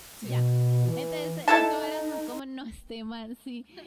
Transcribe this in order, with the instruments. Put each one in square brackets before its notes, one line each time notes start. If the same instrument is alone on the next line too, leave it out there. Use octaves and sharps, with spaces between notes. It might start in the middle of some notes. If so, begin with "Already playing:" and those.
[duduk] B2
E3
[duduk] D#4 [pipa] E4 A4 A5